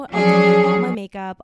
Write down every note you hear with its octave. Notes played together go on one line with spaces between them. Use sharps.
F3 F#3 C#4 D4 G#4